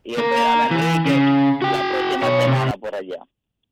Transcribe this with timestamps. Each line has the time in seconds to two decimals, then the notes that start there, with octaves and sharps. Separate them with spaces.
0.18 A#3 A#4
0.71 E3
1.06 C#3
1.62 F#4 G5
2.23 B2 C#5
2.47 C3